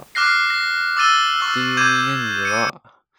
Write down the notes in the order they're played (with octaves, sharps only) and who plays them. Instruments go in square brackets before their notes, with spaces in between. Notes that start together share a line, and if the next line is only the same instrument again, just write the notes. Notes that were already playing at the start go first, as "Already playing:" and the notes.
[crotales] D6 F6 F#6 A#6 C7
A#6
D6 E6 A6 D#7 G7
C#6 E6
D6 G6 G#6 D#7
C#7 D#7